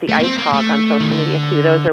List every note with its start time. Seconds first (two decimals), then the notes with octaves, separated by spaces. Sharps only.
0.09 A3
0.19 A#3
0.23 C4
0.38 A#3
0.53 A3
1.00 D#3
1.12 D3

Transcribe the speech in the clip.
the ice hog on social media too. Those are